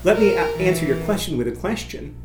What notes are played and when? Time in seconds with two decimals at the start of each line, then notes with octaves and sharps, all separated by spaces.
0.14 A#4
0.57 E3